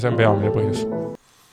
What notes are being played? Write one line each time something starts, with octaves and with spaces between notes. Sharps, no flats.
E1 F4
E1 G4
E1 A4
B2 A4
A2 A4
E3 B4